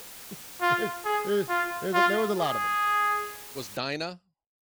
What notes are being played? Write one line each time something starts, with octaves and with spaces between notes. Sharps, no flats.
F4
G#4
F4
F4
G#4